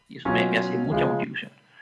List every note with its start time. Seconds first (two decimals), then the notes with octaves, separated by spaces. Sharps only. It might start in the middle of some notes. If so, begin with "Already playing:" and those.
0.25 B2 F#3 C#4 F4
0.92 C#3 F3 G#3